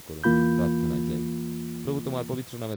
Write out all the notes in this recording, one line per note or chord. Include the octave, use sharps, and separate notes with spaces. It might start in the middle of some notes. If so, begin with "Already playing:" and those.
E2 E3 A#3 F4 B5 G6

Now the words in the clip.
করুন, প্রার্থনায় যাই। প্রভু তোমার পবিত্র নামে